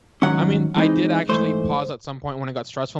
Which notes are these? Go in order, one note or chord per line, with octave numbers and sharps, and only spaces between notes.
G#2 D#3 F#3 C#4 F#5
E3 G#3 C4 D#4
G#2 E3 A3 C5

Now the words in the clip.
I mean, I did actually pause at some point when it got stressful.